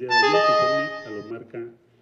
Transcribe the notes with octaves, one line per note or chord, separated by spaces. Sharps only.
A5
G#4
D#5